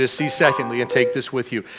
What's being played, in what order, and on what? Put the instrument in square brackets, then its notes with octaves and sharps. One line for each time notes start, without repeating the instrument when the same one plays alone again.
[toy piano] C5 G5
G4 C5 E5 A#5 B5 D6
C#4
B4